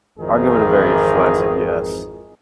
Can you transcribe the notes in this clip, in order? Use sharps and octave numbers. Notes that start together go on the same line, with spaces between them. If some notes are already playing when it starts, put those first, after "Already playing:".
G#1 F2 D#3 E3 G#4